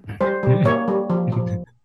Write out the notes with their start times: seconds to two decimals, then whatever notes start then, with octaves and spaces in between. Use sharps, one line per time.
0.21 G3 C5
0.43 G3
0.65 A#3 C#5
0.88 G3
1.10 F3
1.32 F3